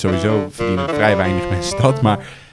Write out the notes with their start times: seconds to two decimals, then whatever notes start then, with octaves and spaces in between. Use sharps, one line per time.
0.07 D3
0.12 E3
0.28 D3
0.59 A#2
0.77 C#3
0.88 E3
0.92 D3
1.07 G3
1.24 F3
1.71 G3
1.87 A3
2.04 G3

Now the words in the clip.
Sowieso verdienen vrij weinig mensen dat. Maar